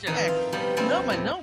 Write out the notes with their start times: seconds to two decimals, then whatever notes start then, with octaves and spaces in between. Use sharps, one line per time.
0.07 F2 D#3 E3 D#4
0.28 F4 F5
0.52 B2 F3 G3 B3 G4
0.77 B2 F3 G3 C4 C#4 E4
1.10 A2 C3